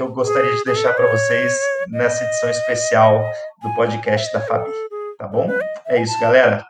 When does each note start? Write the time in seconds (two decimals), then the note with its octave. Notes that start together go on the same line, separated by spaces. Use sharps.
0.24 G#4
0.66 G#4
0.76 A4
0.87 B4
0.97 C#5
1.93 D#5
3.63 G#5
3.84 G#5
4.05 G#5
4.16 E5
4.26 D#5
4.37 C#5
4.48 A4
4.91 G#4
5.33 A4
5.47 B4
5.61 D#5
5.86 E5
5.97 G#5
6.07 A5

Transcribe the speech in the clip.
eu gostaria de deixar para vocês nessa edição especial do podcast da Fabi. Tá bom? É isso, galera.